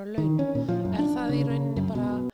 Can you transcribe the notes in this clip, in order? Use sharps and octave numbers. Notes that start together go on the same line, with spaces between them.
D#3
C#4
A#2
F3
F#2
D4
C#3
C#3
F#2
B2